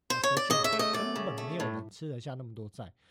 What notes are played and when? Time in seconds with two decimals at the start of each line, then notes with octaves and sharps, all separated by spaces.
0.10 C5
0.23 C#5
0.37 D5
0.50 C#3 D#5
0.64 E5
0.72 A3
0.79 D#5
0.93 F#2 D5
1.16 C#3
1.38 A3
1.60 A2